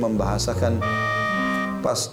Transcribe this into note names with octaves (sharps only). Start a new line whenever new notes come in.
A#1
F#2
A2 D#5 D6
G3 C4